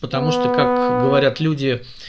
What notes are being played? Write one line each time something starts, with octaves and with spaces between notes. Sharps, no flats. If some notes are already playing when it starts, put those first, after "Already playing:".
B3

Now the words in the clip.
потому что, как говорят люди,